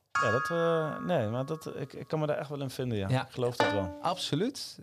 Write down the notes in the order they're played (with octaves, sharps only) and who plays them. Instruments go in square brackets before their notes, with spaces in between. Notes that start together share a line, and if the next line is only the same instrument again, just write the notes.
[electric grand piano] C#6 D#6 F6 G#6
[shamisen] D4